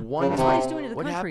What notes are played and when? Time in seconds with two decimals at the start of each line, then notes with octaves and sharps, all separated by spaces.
0.20 C#3
0.28 G2
0.37 C3